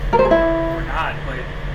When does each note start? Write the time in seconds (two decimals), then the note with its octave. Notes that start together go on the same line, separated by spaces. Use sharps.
0.13 A#4
0.19 C5
0.25 G#4
0.31 E4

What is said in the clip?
or or not, but